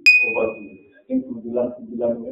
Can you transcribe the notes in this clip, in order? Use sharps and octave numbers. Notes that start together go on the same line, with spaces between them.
D#7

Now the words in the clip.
Obat Ini bulan-bulan